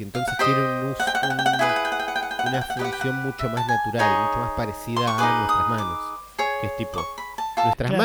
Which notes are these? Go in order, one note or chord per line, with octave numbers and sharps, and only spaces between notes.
F5
F#5
G4 C5 D#5 G5
F#5
G5
F#5
G5
F#5
G5
F#5
G5
E4 G#4 B4 F#5
G5
F#5
G5
F#5
G5
F#5
G5
F#5
G5
F#5
G5
F#5
G5
F#5
G4 B4 D#5 G5
F#5
G5
F#5
E5
A5
G#5
D#4 G#4 C#5
C6
C#6
D#4 G#4 B4 D6
D#6
D6
G#4 C#5
D6
C#6
B5
A5
F4 A4 A5